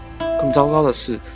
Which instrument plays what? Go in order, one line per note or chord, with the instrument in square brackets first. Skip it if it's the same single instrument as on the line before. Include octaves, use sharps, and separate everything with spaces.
[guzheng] E4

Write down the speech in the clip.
更糟糕的是，